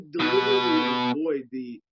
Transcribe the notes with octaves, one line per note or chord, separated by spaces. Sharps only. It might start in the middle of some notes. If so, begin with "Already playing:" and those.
B2 B4